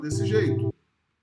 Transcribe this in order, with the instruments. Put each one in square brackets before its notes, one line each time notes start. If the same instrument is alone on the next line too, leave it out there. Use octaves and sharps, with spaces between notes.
[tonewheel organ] G#2 B2 E4 G4